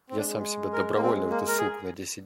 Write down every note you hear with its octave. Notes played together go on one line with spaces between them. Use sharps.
C4
G#3 D4
A#4
A#3
C4
A#3
A#4
G#4